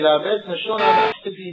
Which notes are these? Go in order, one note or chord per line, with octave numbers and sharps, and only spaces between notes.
A#3 F#4 A4